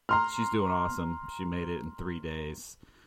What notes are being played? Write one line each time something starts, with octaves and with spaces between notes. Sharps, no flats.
A#5 C6 F6